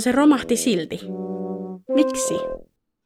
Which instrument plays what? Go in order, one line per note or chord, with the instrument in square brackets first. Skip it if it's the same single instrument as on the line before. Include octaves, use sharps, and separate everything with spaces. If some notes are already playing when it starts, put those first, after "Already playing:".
[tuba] E2
[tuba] G2 [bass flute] F#3
[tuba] C4 [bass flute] C5
[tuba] E1